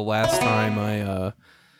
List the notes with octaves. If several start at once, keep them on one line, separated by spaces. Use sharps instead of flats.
E4
F#3
B3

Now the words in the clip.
last time I uh,